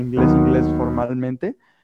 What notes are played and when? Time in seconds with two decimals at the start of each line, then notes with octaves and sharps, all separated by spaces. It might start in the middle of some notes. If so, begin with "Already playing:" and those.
0.17 D#2 D#3 F#3 B3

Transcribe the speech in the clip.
inglés, inglés formalmente,